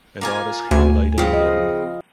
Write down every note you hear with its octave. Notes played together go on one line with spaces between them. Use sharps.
A#3 F4 G#5
D2 G#5
C#3 C4 F4
D#5